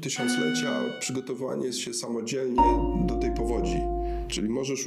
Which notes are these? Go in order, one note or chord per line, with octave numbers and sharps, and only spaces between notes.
B3 F#5
G#1 C#4 D4 F4 A#5